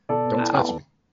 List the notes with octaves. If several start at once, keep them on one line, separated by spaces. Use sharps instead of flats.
B2 A4 D5
B3
E4
B3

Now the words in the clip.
don't Wow. touch me.